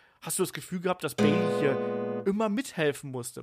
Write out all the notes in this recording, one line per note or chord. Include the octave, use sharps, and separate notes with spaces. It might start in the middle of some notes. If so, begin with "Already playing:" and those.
A#2 G#3 B3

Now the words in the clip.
hast du das Gefühl gehabt, dass Bailey hier immer mithelfen musste.